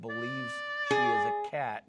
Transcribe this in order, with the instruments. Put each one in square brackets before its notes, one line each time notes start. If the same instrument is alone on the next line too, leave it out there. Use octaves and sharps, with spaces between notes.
[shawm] D5
[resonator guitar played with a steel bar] G#4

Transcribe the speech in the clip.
believes she is a cat